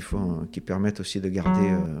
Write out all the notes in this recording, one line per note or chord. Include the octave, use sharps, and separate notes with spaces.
A#3
F#3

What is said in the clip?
font, qui permettent aussi de garder